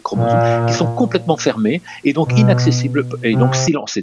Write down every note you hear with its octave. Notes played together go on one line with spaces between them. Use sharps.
A#2
B2
C3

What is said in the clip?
chromosomes, qui sont complètement fermées et donc inaccessibles et donc silencées.